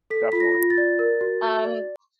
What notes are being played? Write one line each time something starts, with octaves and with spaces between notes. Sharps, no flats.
A4 B6
F4 B6
A#6
F4
A6
D5
A#4
F#4
F#4
D5